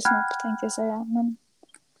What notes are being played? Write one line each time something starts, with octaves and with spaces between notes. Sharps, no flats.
F#5 G5 B5 F6 F#6 G#6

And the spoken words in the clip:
snopp tänkte jag säga, men...